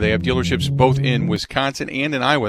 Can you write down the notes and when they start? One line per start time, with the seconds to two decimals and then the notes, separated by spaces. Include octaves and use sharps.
0.02 F2 E3
0.31 F2
0.61 C#3
0.90 C#3
1.20 F3